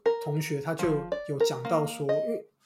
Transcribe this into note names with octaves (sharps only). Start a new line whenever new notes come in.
A#4
F3
D5
A#4
A#3
D#5